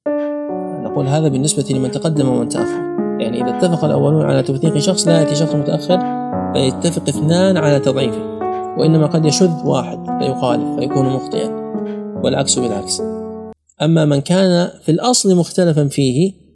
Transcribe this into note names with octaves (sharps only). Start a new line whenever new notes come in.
D4
F#3
F#4
G#3
G#3
D3
F4
G#3
B3
A2
F4
G#3
D4
D3
B3
F#2
D4
G#2
G#4
A3
F#4
F3
B3
F3
B3
D3
F#4
A3
G#3
F#2
F#4
A3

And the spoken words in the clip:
نقول هذا بالنسبة لمن تقدم ومن تأخر. يعني إذا اتفق الأولون على توثيق شخص لا يأتي شخص متأخر فيتفق اثنان على تضعيفه وإنما قد يشذ واحد فيخالف فيكون مخطئا والعكس بالعكس. أما من كان في الأصل مختلفا فيه